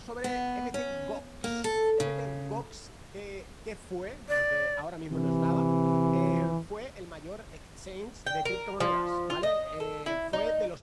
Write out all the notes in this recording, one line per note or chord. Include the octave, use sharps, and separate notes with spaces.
B3
C#4
A#3
A4
C#3
D5
C3 E3
G5
A#4
F3
F4
D#5
A4
E4
D#4